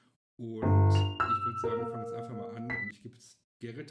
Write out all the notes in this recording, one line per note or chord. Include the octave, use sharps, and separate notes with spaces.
G1
F7
E6
A#4
A#3
B6